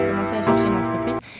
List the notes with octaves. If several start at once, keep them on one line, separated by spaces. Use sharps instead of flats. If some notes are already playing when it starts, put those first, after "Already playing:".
Already playing: G2 E3 B3 E4 G4
A#2 A#3 E4 G4